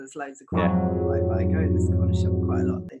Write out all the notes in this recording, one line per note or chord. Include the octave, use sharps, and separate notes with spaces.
F2 G#2 F#3